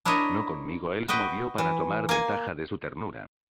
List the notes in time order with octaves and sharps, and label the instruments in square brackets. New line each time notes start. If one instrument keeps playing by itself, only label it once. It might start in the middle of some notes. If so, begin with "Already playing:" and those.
[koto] D4 E4 A#4 C#5 D#5
F#4 B4 D#5 G5
E3
A#3 G#5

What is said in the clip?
No conmigo. Él se movió para tomar ventaja de su ternura.